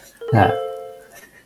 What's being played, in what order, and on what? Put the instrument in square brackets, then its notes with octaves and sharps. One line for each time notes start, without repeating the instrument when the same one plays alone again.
[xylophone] A#4
A4
F5
A4
C5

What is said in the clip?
ฮะ